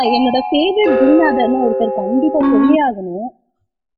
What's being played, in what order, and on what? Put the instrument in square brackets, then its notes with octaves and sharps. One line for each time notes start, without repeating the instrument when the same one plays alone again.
[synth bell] F#5 G#5
G4 C5 G#5
C#4 C#6